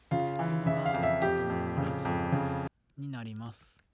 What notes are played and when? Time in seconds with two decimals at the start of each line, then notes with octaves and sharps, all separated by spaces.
0.11 C#3 F4
0.39 E3
0.66 C#3 E5
0.86 F5
0.94 F2
1.03 E5
1.22 F2 G4
1.50 F2
1.78 C#3
2.05 F2
2.32 C#3